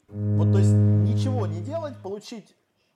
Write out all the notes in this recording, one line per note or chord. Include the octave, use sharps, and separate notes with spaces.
G#2